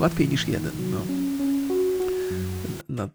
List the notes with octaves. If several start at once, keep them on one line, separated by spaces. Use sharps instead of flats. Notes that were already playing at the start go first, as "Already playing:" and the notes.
Already playing: E3
A2
D#3
F#3
C#4
C#4
F#4
F#4
F#2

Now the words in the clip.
łatwiej niż jeden. No. Na,